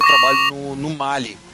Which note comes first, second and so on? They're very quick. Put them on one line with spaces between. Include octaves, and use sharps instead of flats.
C#6 D6 A#6 F7